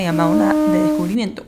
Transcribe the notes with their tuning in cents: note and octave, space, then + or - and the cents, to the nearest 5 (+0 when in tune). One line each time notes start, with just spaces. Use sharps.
D#4 -30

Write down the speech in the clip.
llamada de descubrimiento